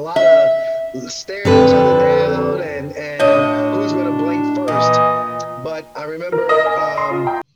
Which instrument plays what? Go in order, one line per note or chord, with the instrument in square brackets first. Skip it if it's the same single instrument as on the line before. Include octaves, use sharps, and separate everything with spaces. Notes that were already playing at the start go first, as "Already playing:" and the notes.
[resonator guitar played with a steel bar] E5
[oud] F2 D3 [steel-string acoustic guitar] C4 A4 B4
[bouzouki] A2 F#4 D#5 [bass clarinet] D4 [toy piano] C#5
[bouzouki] A#2 [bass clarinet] E3 [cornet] D#5
[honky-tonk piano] A#4
D#5
G#5
D#5
C6
F4
G5